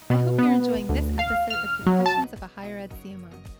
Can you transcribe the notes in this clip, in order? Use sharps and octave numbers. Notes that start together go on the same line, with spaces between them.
B2
B3
D2
F5
F6
F#3
A5